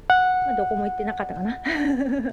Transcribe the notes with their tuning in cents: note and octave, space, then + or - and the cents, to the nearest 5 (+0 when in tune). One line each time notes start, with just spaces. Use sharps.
F#5 -10